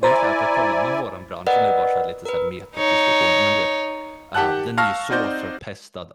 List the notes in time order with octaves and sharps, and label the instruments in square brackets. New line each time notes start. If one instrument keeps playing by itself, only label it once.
[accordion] E4 D5 G#5 [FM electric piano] C5 A#5 A6
[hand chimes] A#4 B4 D5 D#5 F#5
A#4 B4
[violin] D#4 C#5
[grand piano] D#3 G4 F#5 A5 F#6
F5 A5 C#6 E6 F6 A#6
C4 D#4 F#4 C5 D5 G6